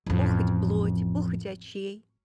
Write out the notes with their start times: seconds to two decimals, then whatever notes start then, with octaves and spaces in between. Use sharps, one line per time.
0.06 A1 F2